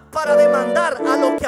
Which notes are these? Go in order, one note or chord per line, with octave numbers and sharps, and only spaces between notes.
F#3 A#3 B4 D5
D4 E4 F4 A4 A#4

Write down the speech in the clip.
para demandar a lo que